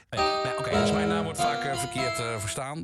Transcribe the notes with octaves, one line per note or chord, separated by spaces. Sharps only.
D#4 G4 D#5
E2 G#2 E4 A#4
A#3 B3 F4
F4 B5
E4 C6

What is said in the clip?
Ja, nou, oké, dus mijn naam wordt vaak eh, verkeerd eh, verstaan.